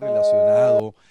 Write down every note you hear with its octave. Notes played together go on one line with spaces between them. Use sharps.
G#3